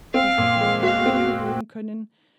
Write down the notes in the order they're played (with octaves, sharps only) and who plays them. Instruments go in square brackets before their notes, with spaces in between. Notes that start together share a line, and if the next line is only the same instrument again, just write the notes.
[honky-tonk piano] C4 [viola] F5
[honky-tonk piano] A#2
G#3
[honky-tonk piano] F#4 [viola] F5
[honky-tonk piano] C4